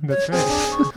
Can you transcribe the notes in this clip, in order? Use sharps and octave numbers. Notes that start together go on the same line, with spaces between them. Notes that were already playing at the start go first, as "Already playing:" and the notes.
C#5
C4 G#4
D4
C#6